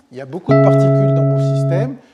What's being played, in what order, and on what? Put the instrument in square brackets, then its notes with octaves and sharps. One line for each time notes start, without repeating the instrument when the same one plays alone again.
[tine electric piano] C#3 E5